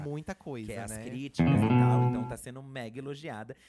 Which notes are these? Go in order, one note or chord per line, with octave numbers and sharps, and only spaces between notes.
E2
C#3
G#2
A2
B2